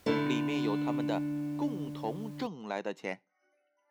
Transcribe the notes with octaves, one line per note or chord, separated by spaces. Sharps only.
D3 A3 E4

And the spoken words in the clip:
里面有他们的共同挣来的钱。